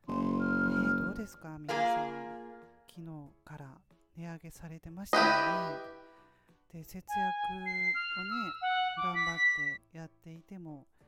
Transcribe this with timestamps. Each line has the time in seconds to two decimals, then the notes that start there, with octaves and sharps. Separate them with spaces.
0.08 F#1 C6
0.40 F6
1.68 A#3 F4 G#4 A#4 F5
5.13 E4 G4 B4 D#5
7.09 G#5
7.66 C7
7.95 F6
8.30 E6
8.62 F#5
8.97 D6
9.15 B6